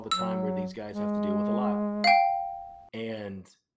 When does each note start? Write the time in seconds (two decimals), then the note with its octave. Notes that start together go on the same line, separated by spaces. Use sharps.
0.11 F#3 E6
0.92 G#3
2.04 F5 G5